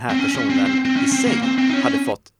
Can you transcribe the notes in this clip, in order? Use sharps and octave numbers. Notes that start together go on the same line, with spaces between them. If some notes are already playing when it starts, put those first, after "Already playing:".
C4
C#4
C#4
C4
C4
C4
C#4
C4
A#3
C4
C4
D#4
C#4